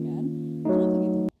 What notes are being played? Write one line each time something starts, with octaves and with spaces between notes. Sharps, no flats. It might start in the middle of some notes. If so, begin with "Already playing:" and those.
Already playing: D#3 A#3 C#4 F4
F#3 A3 D#4